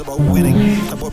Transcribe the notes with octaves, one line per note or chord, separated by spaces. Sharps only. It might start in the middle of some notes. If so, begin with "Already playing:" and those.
D3
F#2
F3
C3
G#3